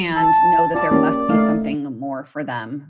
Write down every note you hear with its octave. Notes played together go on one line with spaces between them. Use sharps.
A5
F4 D5 A5
A#3 C#4 G4
A3 D#4 F5